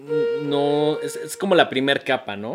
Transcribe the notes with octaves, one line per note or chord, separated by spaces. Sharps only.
A#4
A#4